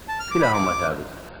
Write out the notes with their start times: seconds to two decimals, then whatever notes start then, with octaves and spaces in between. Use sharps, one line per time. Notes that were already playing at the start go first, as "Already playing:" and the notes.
0.08 A5
0.20 F6
0.31 D6
0.42 B5
0.53 D6